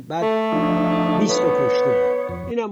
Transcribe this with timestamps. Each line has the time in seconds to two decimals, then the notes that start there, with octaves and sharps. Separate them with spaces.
0.22 A3
0.52 F3 D4 D#4
1.30 B3 C#5
2.29 F2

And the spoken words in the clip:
بعد 20 تا کشته بدن اینم